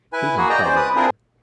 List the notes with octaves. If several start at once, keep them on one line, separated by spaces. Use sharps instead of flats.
E4 B4 G#5
A#3 F#4 G#4
D5 D#5 G5 A#5
C#4 C5 D5
B4 D#6
C4 D4 E4 F4 G#4 A#4